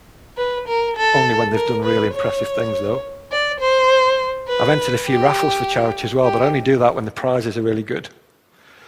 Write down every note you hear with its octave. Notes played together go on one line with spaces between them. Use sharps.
B4
A#4
A4
A#4
B4
C#5
D5
C5
B4
G4
G4